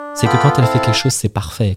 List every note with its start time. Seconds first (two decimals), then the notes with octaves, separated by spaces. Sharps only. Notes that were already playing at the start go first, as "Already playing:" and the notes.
Already playing: D4
0.18 A5
0.24 B3 F4 A4 G5 B5
0.60 C4 E4 A4 F5 A5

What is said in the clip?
C'est que quand elle fait quelque chose, c'est parfait.